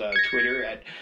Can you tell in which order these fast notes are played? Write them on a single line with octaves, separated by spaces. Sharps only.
C#7 G#6 A#6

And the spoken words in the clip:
Uh, Twitter at